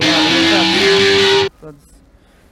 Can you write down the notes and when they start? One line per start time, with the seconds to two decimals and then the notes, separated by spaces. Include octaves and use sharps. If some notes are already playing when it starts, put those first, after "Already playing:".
0.02 F#2 D#4
0.15 D#4
0.28 F2 E4
0.41 F#2
0.73 G2 F#4
0.79 F#2 G4
0.99 G2
1.18 G#2